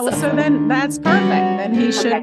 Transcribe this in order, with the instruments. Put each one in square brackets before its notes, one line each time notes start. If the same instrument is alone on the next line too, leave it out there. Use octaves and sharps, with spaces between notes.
[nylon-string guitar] D2 D#3 D4
F#3 G3 B3 C#4 D#4 F#4
A3 C4 C#4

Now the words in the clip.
Well, so then that's perfect. Then he should Okay.